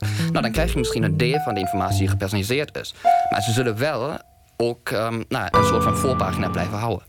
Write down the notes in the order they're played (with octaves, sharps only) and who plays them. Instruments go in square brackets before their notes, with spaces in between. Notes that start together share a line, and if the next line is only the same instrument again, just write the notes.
[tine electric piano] G#2
E3
A3
A1
A4
D#3
F#5
F5
G2
[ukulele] F5 F#5
[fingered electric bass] F2 A2 C#3 [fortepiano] B4 B5 [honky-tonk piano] D6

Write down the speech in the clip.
Nou, dan krijg je misschien een deel van de informatie die gepersonaliseerd is. Maar ze zullen wel ook um, nou, een soort van voorpagina blijven houden.